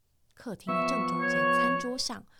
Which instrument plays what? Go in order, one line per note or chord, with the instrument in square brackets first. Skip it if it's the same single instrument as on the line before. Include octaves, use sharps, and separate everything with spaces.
[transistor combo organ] F3 B3 C#6 [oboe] E5
[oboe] C#5